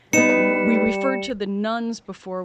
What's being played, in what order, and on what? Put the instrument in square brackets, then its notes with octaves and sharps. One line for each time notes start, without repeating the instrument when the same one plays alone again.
[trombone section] G3 [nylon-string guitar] B3 D#4 [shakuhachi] B4 [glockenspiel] C#7 E7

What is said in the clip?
we referred to the nones before.